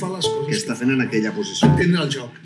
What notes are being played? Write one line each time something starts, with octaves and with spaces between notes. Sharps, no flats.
A4
F2